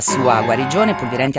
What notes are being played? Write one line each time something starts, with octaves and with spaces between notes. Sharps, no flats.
A1 G#2 F#3 B5
A5
G#5
F#5
F5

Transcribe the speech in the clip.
sua guarigione Pulvirenti